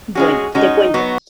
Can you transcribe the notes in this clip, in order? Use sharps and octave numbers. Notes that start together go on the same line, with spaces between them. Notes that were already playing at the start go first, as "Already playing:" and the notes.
G#3 C#4 F#4 G#4
G#3 C#4 D#4 F#4
F#3 B3 F#4